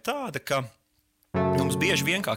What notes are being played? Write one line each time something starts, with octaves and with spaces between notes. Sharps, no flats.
F#2 C#3 A3